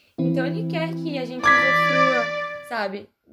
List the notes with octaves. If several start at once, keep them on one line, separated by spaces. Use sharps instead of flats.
E3 C4 E4
D5 D6 G#6 B6